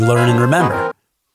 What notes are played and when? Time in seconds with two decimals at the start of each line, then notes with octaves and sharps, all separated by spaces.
0.01 F5
0.15 C5 E5 F5 G#5 B5
0.27 F#3 D4 C5
0.39 C5
0.59 B3 D#4 E4 F#4 G#4 B4
0.71 E3 C4 A#4